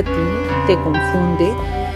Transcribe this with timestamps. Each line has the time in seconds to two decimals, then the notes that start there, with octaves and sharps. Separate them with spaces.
0.06 C#4 B4
0.49 C#3 C4
0.94 G4 G5 B5
1.71 F#5